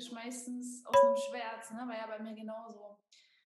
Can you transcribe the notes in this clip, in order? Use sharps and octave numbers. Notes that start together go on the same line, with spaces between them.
C#5 B5